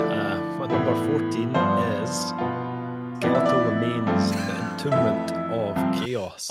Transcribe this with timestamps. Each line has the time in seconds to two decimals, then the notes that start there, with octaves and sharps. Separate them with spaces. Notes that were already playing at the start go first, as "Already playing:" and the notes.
Already playing: D3 F3 A3 E4 D5
0.70 A2 E3 B3 E4
1.54 G2 F3 B3 D4 C5
2.38 B2 B3 F4
3.22 F2 E3 B3 D5
3.35 E5
3.46 D5
4.07 G2 F3 A3 C4
4.91 F2 E3 A3 E5
5.76 C2 C3 F3 C4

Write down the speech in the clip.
Uh, my number 14 is Skeletal Remains, The Entombment of Chaos.